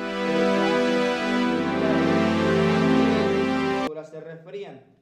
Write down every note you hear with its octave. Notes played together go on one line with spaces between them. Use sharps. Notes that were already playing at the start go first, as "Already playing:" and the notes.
Already playing: G3 B3 E4 B4
F#2 E3 A3 C4 G4
G3 C4 G4